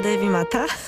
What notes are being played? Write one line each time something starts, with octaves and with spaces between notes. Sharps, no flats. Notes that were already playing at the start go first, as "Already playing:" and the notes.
Already playing: A#4